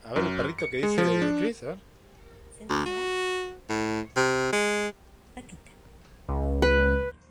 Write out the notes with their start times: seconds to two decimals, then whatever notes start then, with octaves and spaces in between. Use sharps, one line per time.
0.16 F#2
0.59 C#7
0.83 G#3
0.98 F3
1.22 D4
2.69 D2
2.86 F#4
3.69 A2
4.16 C3
4.53 G#3
6.28 C#2
6.62 B4